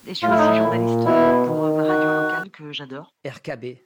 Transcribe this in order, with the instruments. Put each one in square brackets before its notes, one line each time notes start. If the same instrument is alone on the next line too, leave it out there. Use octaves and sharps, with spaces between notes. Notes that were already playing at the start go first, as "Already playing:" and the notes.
[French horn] A2 [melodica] F4
[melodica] E4
D#4
E4
[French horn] A#2
[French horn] B2 [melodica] E4
[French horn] D#3
[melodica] F#4